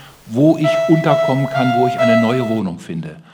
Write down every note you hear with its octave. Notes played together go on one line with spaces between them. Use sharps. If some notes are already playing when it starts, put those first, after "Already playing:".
E5
E5
F5
E5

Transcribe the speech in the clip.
wo ich unterkommen kann, wo ich eine neue Wohnung finde.